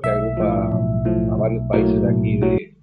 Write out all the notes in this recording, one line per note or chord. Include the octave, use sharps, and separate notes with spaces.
B1 E5
A2 F3
B1
A2 F3
B1
A2 F#3 A#3
B1
A2 F#3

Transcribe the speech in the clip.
que agrupa a varios países de aquí de,